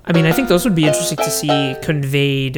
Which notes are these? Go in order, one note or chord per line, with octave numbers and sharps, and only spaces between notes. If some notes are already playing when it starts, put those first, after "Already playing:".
E4 F#4 A#4 C#5
A#3 B3 F4
G#3 B3 F4 D#5
C4 A4 E5 G5 G#5
G4 A4 D#5 F#5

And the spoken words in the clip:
I mean, I think those would be interesting to see conveyed